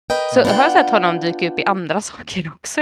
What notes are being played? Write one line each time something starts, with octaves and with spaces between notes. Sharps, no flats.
A#4 B4 D#5 G5
B3 D4 F4 F#5 G5